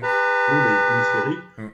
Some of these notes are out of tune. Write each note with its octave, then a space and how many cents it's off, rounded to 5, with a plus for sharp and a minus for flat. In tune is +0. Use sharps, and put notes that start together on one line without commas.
G4 +40 B4 +5 A#5 -40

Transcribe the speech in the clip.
MI5 les hémisphériques, hum.